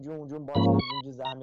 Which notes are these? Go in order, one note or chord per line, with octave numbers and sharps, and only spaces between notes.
G#2 F3 A#3 C#4 B5
C#6
B5
A#5